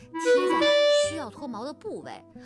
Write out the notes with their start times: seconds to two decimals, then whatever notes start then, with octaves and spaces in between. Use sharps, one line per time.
0.14 E4
0.26 B4
0.37 F#4
0.49 E4
0.61 D5